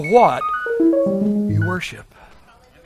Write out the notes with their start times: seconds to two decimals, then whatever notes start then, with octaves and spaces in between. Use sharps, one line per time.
0.04 C#7
0.20 C#7
0.41 D#6
0.53 F#6
0.66 A#4
0.80 E4
0.93 C#5
1.06 G3
1.21 G#3
1.36 G#3
1.49 G#2
1.62 F#6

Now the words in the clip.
what you worship.